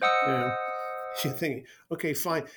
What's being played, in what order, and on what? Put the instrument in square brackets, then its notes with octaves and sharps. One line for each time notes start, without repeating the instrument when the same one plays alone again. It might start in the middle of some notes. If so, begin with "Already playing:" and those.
[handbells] C5 D#5 F#5 D#6 E6 C#7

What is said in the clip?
you know, You're thinking, okay, fine.